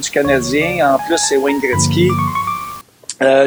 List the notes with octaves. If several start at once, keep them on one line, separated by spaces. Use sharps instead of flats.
D2 C#3 E3 A3 C#5
D5
G#5
G#5
A5
A#5
G2 D3 F3 A#3 B5
D6
C#6
C6
C#6
D6